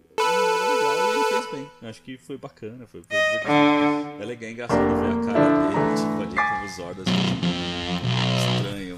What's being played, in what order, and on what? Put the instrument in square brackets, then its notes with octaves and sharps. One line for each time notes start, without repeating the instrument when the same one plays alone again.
[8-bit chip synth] A4 B4
[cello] D#5
D3
[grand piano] F1 A#3 D4 G4 A#5
A#3
D3 F3 D4 E4 A4
D3 E3 A3 A#5
G#5 D6 A6 B6 C7
[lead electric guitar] F#2 B2
F2
B1